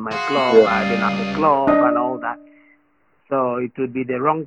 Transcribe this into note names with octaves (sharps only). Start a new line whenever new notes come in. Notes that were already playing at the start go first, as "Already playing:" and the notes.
F#4 G#4 F5 F#5 C6
C#2 G3 D5 D#6
D4 D#5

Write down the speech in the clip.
my club. Yeah. I don't have a club and all that. So it would be the wrong